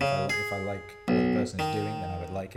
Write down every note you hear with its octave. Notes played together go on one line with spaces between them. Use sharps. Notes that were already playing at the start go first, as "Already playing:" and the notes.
C#3
G#4
B1
D#3